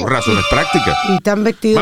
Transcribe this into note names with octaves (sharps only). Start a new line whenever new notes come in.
D5 C6 D6 D#6 F6
F#5 G5 D6 E6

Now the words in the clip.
Por razones prácticas. Y están vestidos.